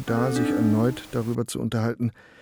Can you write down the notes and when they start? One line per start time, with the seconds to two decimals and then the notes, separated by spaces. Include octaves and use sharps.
0.07 C4
0.17 A4
0.26 C4
0.36 D4
0.45 D#4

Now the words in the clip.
da, sich erneut darüber zu unterhalten,